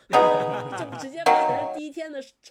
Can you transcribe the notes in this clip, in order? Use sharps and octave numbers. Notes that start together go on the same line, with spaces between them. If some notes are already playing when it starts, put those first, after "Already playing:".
G#3 B3 D#4 G#4
D#3 F#3 A#3